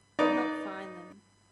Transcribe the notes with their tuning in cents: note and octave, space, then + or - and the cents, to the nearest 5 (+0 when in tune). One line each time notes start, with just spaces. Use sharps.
D#4 +0 B4 +0 D5 -20